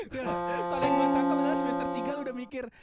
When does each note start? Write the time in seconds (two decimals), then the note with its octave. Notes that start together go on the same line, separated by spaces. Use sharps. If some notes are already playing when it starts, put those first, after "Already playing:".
0.24 F3
0.82 C#4 A5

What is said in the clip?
Kalau yang gue tangkap adalah semester 3 lu udah mikir